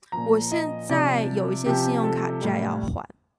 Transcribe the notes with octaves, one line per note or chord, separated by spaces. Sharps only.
A#2 F3 A#5
D#5
C3 F3 D5
C3 F3 G4
A4
A2 G3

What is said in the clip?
我现在有一些信用卡债要还，